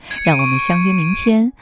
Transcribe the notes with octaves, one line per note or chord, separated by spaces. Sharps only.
G#6
C#7
D#7
D7
C#6